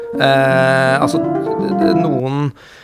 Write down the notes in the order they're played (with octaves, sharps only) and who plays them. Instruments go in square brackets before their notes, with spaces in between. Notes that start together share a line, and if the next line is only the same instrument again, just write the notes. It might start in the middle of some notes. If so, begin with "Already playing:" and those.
Already playing: [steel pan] A#4
A#3 C#4
F3
A#3 C#4
D4
E4
D3 F4
G4
A4
G3 C#4
F4
E4
D3 F4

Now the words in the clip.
Eh, altså noen